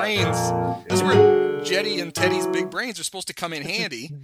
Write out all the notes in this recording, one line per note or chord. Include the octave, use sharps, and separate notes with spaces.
F2 A#2
F#3
D3 F#4 G#4
E3 F#3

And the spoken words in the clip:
brains. This is where Jetty and Teddy's big brains are supposed to come in handy.